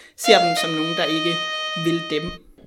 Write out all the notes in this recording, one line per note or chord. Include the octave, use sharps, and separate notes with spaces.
F5
D#5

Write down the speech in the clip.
ser dem som nogen, der ikke vil dem.